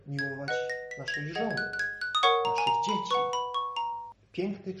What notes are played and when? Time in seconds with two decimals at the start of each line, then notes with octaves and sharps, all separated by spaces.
0.19 G#6
0.48 B4 D#5 F#5 F#6
0.70 A#6
0.91 B6
1.08 G#6
1.14 A#6
1.35 G#4 D#5 F#5 G#6
1.51 G#6
1.57 F#6
1.73 F#6
1.79 G#6
2.01 F#6
2.15 D#6
2.23 A#4 C#5 F#5 C#6
2.45 A#5
2.58 G#5
2.67 A#5
2.89 B5
3.11 B4 F#5 C#6
3.33 B5
3.54 C#6
3.76 A#5